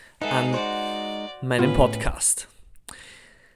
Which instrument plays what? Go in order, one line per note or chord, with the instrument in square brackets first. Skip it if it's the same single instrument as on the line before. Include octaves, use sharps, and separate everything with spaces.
[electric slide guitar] G#3 D#4 [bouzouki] B3 E5 [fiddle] G#4 A4
[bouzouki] F#4 C5 [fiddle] D5
[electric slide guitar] A2 [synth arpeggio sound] B3 F4 [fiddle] C#4 B4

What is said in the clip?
an meinem Podcast.